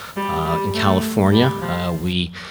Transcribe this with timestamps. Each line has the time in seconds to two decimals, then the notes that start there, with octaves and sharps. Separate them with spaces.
0.16 G3
0.45 G3
0.74 A3
1.32 G3
1.61 F3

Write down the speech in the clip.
Uh, in California, uh, we